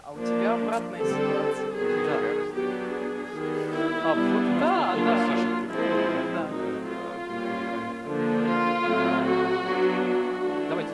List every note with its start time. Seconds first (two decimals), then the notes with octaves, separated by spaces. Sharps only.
0.17 F3 A#3 D4
0.97 D3 G3 C4 A4
1.75 D#3 F#3 B3 G#4
2.54 F#3 B3 D4 G4
2.94 G#4
3.33 D#3 G3 B3
3.73 E4
4.12 G3 B3 D4
4.52 F4
4.91 F#3 A#3 D4
5.69 F3 G#3 C4 E4
6.48 F#3 A3 C4 D#4
6.88 F4
7.27 G3 A#3 C#4
8.07 D3 F3 A#3 D4
8.46 F4
8.85 F#3 A3 C4
9.25 F#4
9.64 F#3 B3 D4
10.04 F#4
10.43 E3 A3 D4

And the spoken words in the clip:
а у тебя обратная ситуация. Из HR да. стать программистом. А вот у нас да, тут была да. Саша Куликова, да, которая да. Э, примерно про это. А, давайте